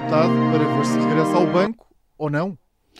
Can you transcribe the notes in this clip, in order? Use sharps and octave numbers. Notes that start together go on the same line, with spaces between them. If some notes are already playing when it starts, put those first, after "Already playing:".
Already playing: C3 D#3 A#3 A#5
C6
D#3 G3 A#3 D#4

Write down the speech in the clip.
TAD para ver se regressa ao banco ou não.